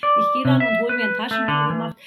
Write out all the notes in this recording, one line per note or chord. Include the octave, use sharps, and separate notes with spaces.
D5
C3
E5
B4
A3
D3
E3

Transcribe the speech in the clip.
Ich gehe dann und hole mir ein Taschentuch und mache.